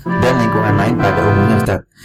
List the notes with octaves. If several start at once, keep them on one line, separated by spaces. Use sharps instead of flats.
F3 E4 G4 D5
E3
D3
E3
D3 B3 F4 B4 E5 G5
E3
C3
A2